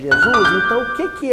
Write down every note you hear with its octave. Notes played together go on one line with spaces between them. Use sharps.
F#6
F6
D6
G6